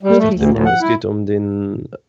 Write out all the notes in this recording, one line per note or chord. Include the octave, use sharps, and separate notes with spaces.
G3
A3
D2
D2
F#5
E4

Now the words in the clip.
Ich dachte immer, alle. es geht um den